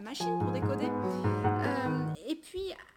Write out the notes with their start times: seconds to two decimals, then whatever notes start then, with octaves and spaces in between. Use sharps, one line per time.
0.20 F3 G#5
0.40 G#2
0.62 G#2
0.82 B3
1.03 F#3
1.24 G#2
1.44 G#2 F#5
1.65 B3
1.85 D#3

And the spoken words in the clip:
machine pour décoder. Euh, et puis